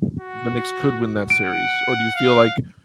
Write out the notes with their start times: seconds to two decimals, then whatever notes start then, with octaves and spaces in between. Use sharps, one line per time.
0.20 F#4
1.30 F#5 D7
2.16 F5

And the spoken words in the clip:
the Knicks could win that series, or do you feel like